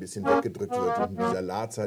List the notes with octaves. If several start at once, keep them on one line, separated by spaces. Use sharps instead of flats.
A#3 C#4
B3
A#3
G#3 B3
F#3 A#3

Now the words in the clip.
bisschen weggedrückt wird. Und dieser Lazar